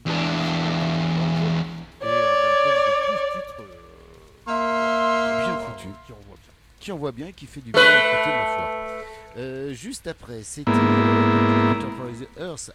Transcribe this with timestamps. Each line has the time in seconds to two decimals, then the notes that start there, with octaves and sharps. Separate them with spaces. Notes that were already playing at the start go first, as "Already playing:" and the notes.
0.06 E2 D4
2.04 C#5 D5
4.48 A#3 E5 C6
7.74 A3 B4
10.67 G#2 A#3 B3 E4